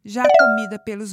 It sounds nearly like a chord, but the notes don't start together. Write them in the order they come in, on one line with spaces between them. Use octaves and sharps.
D5 F#5 E5 F6